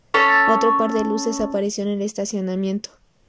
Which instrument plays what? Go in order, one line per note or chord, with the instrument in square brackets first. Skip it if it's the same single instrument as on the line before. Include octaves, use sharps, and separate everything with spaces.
[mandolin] C#4 A4 C#5